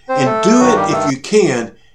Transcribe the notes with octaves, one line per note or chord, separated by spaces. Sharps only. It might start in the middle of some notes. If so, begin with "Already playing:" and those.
C4 C5
A3 A4
G2 D#3 F#3 F#4
G3 G4
A3 A4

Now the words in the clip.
And do it if you can,